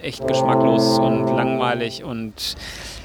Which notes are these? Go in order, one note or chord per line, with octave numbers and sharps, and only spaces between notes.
A2 C3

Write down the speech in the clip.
echt geschmacklos und langweilig. Und